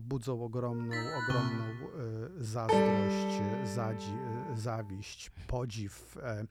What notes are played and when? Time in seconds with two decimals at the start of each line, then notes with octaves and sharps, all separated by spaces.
0.68 A#4
0.91 D#4 E6 A6 B6
1.12 B5 F#6
1.30 C3 A4 C#6 F6 G7
2.69 G3 A4